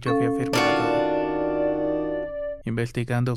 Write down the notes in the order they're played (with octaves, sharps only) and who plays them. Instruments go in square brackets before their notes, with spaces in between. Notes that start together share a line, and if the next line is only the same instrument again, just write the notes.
[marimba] C#4 A4 F5
[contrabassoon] D#3 [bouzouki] D4 F4 F#4 [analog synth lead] D5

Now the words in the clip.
yo había firmado. Investigando